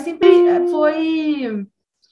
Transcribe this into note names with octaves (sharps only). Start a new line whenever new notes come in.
F4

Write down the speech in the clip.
sempre foi